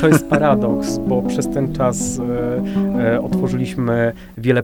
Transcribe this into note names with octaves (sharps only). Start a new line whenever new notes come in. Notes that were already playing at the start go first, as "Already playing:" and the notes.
Already playing: C#4
E4
G#3
G#3
C#4
E4
G3
B3
E4
D#3
G3
B3
B3
D#4
G3
G3
B3
D#4
F#3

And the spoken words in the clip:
to jest paradoks, bo przez ten czas e, e, otworzyliśmy wiele